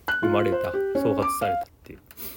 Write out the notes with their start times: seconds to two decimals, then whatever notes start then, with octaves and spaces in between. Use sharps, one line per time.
0.08 F#6
0.23 F4
0.52 C5
0.74 G4
0.95 C#4
1.22 D6
1.41 F5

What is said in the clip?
生まれた創発されたっていう